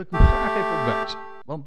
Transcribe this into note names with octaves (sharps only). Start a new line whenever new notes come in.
A3 G4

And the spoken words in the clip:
ik u graag even op wijzen. Want